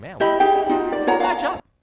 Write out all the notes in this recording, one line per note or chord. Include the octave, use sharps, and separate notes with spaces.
E4 G4 D#5 B5
D#4 G4 G#4 G5
D#4 F4 F#4
D5
F4 C#5 F#5 A#5
F5 A#5